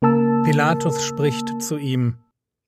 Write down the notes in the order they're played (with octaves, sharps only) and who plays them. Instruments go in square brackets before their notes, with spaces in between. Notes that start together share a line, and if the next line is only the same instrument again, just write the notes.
[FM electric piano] C#3 A#3 A#4 A5 E6